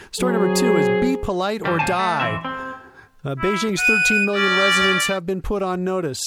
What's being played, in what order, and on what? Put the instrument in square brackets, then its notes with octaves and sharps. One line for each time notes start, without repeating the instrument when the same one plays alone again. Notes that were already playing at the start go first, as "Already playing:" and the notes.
[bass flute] F#3 [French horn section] C4 G#4
[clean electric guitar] F#2 E3 G3
C#2 A#2 D#3 C5 G#5 A5
A3
B1 E3 C4 E5
C4
[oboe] E4
[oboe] F#5 [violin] D#7
[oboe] C#4 [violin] D5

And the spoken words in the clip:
Story number two is be polite or die. Uh, Beijing's 13 million residents have been put on notice.